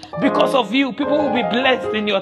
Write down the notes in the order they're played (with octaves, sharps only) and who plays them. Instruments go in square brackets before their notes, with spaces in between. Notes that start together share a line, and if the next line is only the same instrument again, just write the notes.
[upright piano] D5
[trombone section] F3 G#3 D4 [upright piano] D#5
[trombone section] D3 G#3 D4 [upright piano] C5
[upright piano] G#5
G5
F5
D#5
C5
G#4